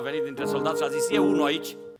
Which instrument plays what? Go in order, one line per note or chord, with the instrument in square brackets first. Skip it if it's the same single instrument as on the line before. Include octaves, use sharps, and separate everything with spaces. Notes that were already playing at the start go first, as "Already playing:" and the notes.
Already playing: [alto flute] A#4
[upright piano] D3 G#3 D4 G#4 [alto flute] A#4
[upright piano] D3 G#3 D4 G#4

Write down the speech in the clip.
venit dintre soldați și a zis, e unul aici